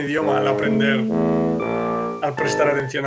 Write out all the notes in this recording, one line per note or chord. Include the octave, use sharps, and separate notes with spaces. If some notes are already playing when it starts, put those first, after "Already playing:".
G#2
A3
E2
A#1 D6
G#1 A5